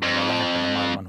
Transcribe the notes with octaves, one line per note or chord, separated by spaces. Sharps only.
F2